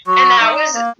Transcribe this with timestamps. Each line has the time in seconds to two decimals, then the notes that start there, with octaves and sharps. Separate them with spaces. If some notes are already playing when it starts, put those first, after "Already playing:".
0.07 F#3 F#4
0.40 D#4
0.74 A#3